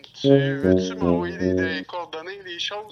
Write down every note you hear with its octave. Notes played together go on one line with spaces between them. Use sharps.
C#3
F#2
F2
F#2